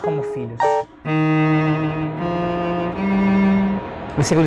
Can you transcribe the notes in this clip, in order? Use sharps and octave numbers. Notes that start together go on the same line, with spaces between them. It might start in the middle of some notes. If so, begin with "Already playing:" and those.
G#4
A4 D5 G5 A#5
D#3
F3
G3